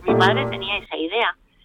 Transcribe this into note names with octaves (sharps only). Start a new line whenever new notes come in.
A#2 A3 D#4 G4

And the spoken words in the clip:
Mi padre tenía esa idea.